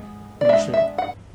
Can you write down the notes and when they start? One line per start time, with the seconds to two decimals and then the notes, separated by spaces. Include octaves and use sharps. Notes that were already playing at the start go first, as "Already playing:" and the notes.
Already playing: G#3 B3
0.41 D5
0.49 G#3 B3 D4 E5
0.74 E5
0.98 F#5